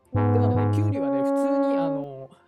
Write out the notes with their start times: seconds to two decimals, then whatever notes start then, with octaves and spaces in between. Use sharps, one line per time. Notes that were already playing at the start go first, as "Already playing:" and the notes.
0.14 G#2 B3
0.55 G#2
0.94 C#4